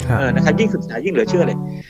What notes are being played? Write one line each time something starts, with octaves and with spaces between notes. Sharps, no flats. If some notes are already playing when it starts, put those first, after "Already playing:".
Already playing: E2 C3
E3 G3
D3 F#3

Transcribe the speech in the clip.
เออนะครับยิ่งศึกษายิ่งเหลือเชื่อเลย